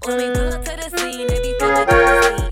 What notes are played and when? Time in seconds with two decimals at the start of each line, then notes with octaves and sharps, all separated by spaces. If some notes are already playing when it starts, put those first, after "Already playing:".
0.06 B3
0.93 F4
1.17 B4
1.60 C#3 C#4 G#4
1.88 F4 A#4 C#5 G5